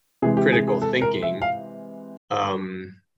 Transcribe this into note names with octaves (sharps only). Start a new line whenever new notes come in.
C3 E3 G#3 G#4
G4
G#4
G#4
A4
A#4
E5
F5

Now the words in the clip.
critical thinking. Um,